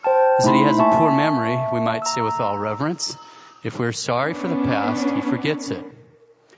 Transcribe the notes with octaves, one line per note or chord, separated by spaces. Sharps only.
C5 G5 A5 F6
A3 D#4 E4 B5 C6
A#3 E5 G#5 A5 C#6
A#5 E6
B3 C#4 D4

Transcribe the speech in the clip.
is that He has a poor memory, we might say with all reverence, if we're sorry for the past, He forgets it.